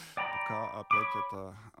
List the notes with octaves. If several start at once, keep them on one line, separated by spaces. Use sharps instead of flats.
D5 G5 A#5 B5
C#5 B5 D6